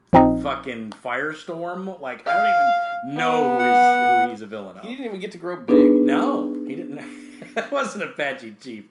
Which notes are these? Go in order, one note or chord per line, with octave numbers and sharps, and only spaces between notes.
A#1 F3 C4 D#4 D#5
F5
B3
F#5
B3 D4 D#4 G#4 B4